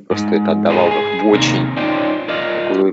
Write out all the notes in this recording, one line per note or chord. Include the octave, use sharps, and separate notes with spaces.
G#2
G#4 B4 C5 D#5 F5 G#5
G#4
D#2 C3 D#3 A#3
C#4 D#4 F4 C5 D5 G5
F4 A#4 D5 D#5 F5